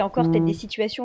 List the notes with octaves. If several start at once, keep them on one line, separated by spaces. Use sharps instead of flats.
E3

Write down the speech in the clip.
a encore peut-être des situations